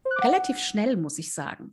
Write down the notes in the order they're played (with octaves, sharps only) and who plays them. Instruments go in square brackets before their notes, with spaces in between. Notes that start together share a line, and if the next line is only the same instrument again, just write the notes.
[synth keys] C5
F#6
D6
F#5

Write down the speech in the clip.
relativ schnell, muss ich sagen.